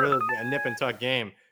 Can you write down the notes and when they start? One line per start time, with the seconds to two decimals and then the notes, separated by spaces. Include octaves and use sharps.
0.12 E6
0.21 D#6
0.29 A5
0.37 G#5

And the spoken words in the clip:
really a nip and tuck game.